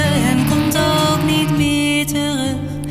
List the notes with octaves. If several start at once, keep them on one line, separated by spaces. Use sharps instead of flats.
F#3
A2 D3
E4 E5
C3 E3
D#3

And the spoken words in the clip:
en komt ook niet meer terug.